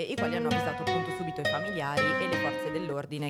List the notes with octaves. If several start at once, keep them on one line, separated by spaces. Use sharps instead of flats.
A#3
B3
F#4
D#5
C4
D#4